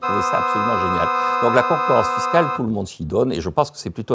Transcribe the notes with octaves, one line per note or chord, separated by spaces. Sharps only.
B3 C5 D#6 E6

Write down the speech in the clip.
trouvait ça absolument génial. Donc la concurrence fiscale, tout le monde s'y donne, et je pense que c'est plutôt